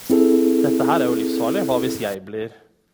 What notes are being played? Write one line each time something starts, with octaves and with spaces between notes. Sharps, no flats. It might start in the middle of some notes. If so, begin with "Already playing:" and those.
C4 E4 G#4 A4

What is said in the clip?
dette her er jo livsfarlig. Hva hvis jeg blir